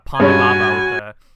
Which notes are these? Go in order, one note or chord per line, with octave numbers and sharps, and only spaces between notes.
G2 G#3 C#4 F#4 C#5 G#5